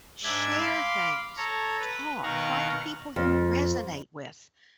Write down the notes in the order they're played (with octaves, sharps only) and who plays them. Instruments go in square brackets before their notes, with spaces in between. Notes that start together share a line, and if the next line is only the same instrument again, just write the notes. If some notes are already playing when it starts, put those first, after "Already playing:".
[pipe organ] G#2 D4 E5 G#6
F5 B5 C6 D6
A4 C#5 A#5
B4
B2 D#3 F5 F#5 A#5 C#6
[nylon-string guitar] F2